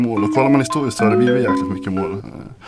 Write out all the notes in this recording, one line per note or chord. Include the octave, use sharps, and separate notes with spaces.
D#4
E5
C6
G#3
F#4
B4
C#4
G4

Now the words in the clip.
mål. Och kollar man historiskt så har det blivit jäkligt mycket mål. Eh,